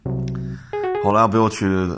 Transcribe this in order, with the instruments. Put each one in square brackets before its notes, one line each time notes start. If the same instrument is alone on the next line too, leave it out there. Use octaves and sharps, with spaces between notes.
[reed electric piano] C2 C3 F#3
G#4
F#4
G#4